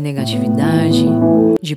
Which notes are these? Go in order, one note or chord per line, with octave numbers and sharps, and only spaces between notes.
A2
B3
A2
E3
A2
B3
A2
E3
A3